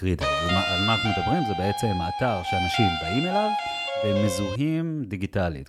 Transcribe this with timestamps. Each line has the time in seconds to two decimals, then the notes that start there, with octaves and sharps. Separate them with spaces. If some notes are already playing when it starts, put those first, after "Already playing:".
0.21 D#5
0.49 F5
1.05 G5
1.61 G#5
2.18 G5
2.46 G5
2.74 F5
3.02 F5
3.31 G#5
3.59 F5
3.87 C#5
4.16 C5